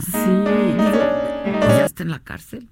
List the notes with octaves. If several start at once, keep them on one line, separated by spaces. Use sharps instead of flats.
G#3 A#3 D#4
G#3 A#3 D4
D#4
D4
C#4
D4
G3 A3
D#4
D4
C#4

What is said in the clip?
Sí, digo. o ¿Y sea, ya está en la cárcel.